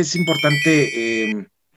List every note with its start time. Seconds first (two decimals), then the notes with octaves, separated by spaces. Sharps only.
0.16 C#7
0.28 G7
0.39 D7
0.50 B6
0.62 D#7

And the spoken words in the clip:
es importante em,